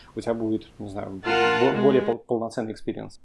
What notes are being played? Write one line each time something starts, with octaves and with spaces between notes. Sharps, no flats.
F4 A#4 F#5 A5
G#3